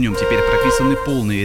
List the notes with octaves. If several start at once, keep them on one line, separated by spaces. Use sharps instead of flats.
A#4 C5